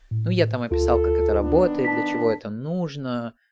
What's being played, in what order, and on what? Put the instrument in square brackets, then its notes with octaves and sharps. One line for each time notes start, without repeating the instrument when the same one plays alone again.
[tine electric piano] A2
[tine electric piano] D2 F4 [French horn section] A4
[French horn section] D#3 B3 D4
[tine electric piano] A5 B6